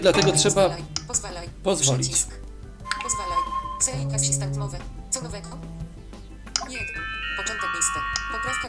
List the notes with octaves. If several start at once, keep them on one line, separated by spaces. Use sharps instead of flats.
D3 D#3
C6
C#3
E1
E3
G6 C#7 D#7 E7
E6 G6 A6
F6 A#6 D#7 F7 F#7
C#6 D6 F6 F#6 A6
A#6
D#6 E6 A6 D7 F#7 G7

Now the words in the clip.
dlatego trzeba Pozwalaj. Pozwalaj. pozwolić. Przycisk. Pozwalaj. Seling Assistant Mowy. Co nowego? 1. Początek listy. Poprawka